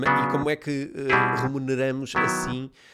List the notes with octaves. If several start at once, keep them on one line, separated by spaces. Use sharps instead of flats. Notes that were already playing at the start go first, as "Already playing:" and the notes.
C#3 F#3 B3 D4 F#4
B2 G3 C4 E4 G#4
D#3 F#3 B3 E4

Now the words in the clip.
E como é que uh, remuneramos assim